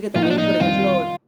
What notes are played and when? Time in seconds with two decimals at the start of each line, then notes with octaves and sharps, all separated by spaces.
0.15 A2 F3 A#3 F4
0.23 D#4
0.31 D4
0.38 D#4
0.60 F2 D#3 G3 C4 F4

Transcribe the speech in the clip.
que también, por ejemplo,